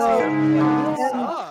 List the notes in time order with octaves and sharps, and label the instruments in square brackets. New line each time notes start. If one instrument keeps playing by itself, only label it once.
[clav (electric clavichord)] G#2 E4 [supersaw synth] C#3 G#3 [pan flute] D#4
[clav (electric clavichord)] D3 B3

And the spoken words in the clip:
Oh, scene I'm just like this yeah.